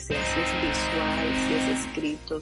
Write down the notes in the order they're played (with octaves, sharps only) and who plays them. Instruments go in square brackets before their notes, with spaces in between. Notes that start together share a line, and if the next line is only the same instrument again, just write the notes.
[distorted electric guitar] C4 D#4